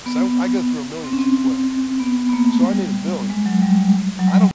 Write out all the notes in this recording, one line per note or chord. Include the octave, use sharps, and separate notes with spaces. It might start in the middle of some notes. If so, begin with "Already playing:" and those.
B3
C4
C#4
C4
B3
B3
A#3
A3
G3
G#3
F#3
G3
F#3
G3